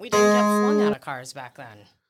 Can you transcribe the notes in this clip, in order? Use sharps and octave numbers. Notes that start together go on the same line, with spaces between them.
G#3